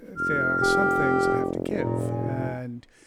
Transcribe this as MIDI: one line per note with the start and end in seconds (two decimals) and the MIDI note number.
0.17 2.53 29
0.17 1.35 89
0.62 1.53 67
1.78 2.46 46
1.78 1.97 82
2.09 2.57 80